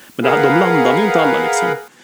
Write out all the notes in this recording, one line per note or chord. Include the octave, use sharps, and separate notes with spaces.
G#4 A#4 B4 F5 F#5